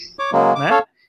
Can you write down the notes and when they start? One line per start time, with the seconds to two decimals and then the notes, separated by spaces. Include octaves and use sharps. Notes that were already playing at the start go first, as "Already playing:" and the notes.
0.19 C#5 D6
0.33 C#3 F#3 G#3 A#3
0.56 D6
0.71 A4 C#5 F5